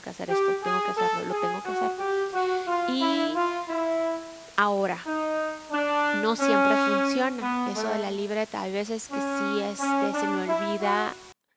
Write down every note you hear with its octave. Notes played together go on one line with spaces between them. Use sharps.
G4
G#4
A4
G#4
F#4
G4
F#4
F4
E4
F4
E4
D#4
D4
C#4
B3
A3
C#4
C#4
D4
E4
F#4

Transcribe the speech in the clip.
que hacer esto, tengo que hacerlo, lo tengo que hacer. Y ahora, no siempre funciona eso de la libreta. Hay veces que sí este, se me olvida,